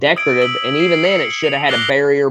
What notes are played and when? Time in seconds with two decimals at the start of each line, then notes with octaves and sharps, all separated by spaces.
0.16 D#6 E6 G#6 D7
0.42 E6 B6 F#7
0.80 C7
1.04 E6 C#7 D7
1.43 F7
1.69 D6 F#6 A#6 C7 G7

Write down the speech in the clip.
decorative, and even then, it should have had a barrier